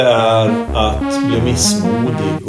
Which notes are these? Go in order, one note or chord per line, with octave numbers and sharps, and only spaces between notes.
A2
A#3
C#2
C#4
E2
G#3
A#3
D#3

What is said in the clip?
är att bli missmodig